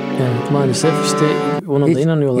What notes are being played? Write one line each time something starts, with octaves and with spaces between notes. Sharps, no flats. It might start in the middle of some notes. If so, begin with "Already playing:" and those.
Already playing: C#3 G3 B3 D4 F#4 A4
E3 G3 C#4 G4
D3
C#4